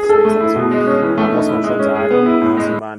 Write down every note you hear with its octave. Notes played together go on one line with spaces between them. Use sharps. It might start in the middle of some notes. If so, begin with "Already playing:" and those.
Already playing: G#4
A4
A3
E4
B2
G#3
C#4
E3
A3
D#4
E4
G#3
C#4
G#4
B3
E4
A2
G#3